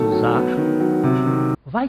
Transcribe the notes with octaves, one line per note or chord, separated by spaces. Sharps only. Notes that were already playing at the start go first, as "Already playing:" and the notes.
Already playing: B2 D#3 F#3 A3 A4
F#3
B3
D#3
F#3
C3
D#3